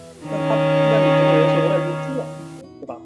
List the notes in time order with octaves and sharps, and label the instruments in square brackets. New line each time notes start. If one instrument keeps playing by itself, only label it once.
[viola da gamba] D#3 C#4